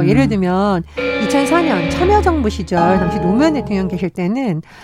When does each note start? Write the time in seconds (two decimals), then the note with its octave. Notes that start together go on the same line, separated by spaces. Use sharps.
0.14 D2
0.98 F3 C#4 B4 D5
1.89 D#2
2.77 D2 F#3 G#3 A3 D#5 G#5
2.96 C#2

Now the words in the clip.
음. 예를 들면 2004년 참여정부 시절 당시 노무현 대통령 계실 때는